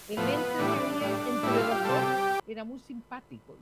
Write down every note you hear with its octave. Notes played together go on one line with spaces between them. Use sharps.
A2 F3 B3
A2 E3 G3 D4
A2 G3
A2 G3 E4
F4
G4
C3 G3 A4
G4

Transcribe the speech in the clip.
el entre que había entre los dos era muy simpático.